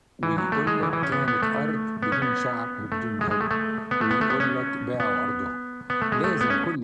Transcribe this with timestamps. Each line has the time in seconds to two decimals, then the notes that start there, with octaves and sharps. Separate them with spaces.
0.23 E3
0.38 F#3
0.52 A3
0.67 G#3
0.83 E3
0.93 E3
1.03 C#4
1.12 B3
1.28 B3
1.43 A3
2.03 B3
2.12 C#4
2.22 B3
2.92 A3
3.21 G#3
3.31 G#3
3.41 A3
3.51 A3
3.91 B3
4.01 A3
4.11 B3
4.21 A3
4.30 B3
4.40 C#4
5.00 B3
5.90 B3
6.02 A3
6.12 G#3
6.24 A3
6.41 B3
6.50 C#4